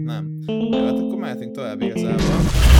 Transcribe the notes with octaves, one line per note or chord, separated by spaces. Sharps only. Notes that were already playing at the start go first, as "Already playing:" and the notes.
Already playing: D#3
A3
A#3
A3 C4
G3 A#3
F3 A3
D#3 G3
D3 F3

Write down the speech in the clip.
Nem. Jó, hát akkor mehetünk tovább igazából.